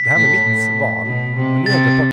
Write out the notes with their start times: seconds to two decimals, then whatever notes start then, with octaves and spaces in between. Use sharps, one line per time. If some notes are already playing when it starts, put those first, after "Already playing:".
Already playing: B6
0.15 A2
0.45 A2
1.06 B2
1.36 C3
1.66 C3 A6